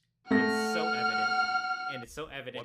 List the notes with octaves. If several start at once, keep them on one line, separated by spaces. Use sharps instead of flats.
A3 F#5 F6 A#6